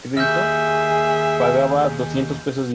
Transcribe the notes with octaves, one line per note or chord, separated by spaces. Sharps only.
D#2 G#4 E5 F6 G6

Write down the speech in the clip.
crédito, pagaba 200 pesos de